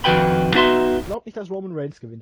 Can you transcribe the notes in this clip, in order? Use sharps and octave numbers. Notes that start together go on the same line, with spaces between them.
F2 D#3 F#4 B4 G5 B5
B3 D#4 F#4 E5 A5 C6